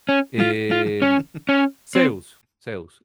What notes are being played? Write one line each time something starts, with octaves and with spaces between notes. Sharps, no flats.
C#4
F4
F4
C#4
C#4
C4